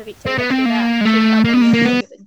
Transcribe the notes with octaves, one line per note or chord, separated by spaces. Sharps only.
C4
B3
C4
A#3
G#3
A3
A#3
B3
A#3
A#3
B3